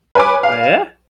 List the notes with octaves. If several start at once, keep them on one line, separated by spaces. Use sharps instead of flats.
B4 C#5 G#5 B5 D6
F5